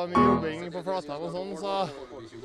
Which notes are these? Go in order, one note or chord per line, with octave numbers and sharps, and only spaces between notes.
E2 B2 G#3 B3 C#6